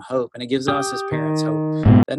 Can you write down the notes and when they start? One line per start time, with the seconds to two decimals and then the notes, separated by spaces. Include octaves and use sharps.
0.68 G4 D#6
1.12 D#3
1.86 G#2 B2